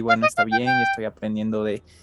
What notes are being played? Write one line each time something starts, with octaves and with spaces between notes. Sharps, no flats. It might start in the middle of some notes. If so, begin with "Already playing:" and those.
F5
D#5
F5
G5
G5